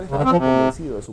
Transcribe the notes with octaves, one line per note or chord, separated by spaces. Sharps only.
C#3
D3
C4
F3
C3